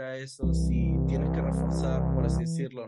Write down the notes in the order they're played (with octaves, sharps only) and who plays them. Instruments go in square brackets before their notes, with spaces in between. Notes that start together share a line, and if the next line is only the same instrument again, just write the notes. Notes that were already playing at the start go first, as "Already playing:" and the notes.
[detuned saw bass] C2 [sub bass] E3